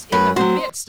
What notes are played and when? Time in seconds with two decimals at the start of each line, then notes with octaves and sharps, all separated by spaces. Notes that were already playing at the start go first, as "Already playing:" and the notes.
0.12 F#2 B4
0.36 F#3 C4 F#4 C5